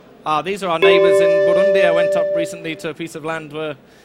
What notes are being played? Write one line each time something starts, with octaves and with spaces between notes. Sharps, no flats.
G4 D5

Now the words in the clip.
uh, these are our neighbors in Burundi. I went up recently to a piece of land we're